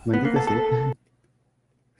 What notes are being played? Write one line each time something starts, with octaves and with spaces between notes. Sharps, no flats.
B3
A#3
A4
A4